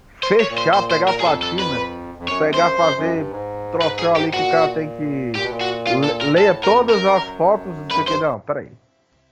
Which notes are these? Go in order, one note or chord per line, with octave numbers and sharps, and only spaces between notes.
C5
C#5
A#2
C5
A#2 C5
C5
A#4
G#4
F2 A4
A4
B4
F2
F#2 C#5
C5
F#2
F#2
G2
G#2
B4
G#4
G4
A#2 F#4
A#2 G4
B2
A#2
F#4
F4
A4
A#4
A#2
A2 A4
F2 A#4
F#2 A#4
G2 B4
F#2
G2 C5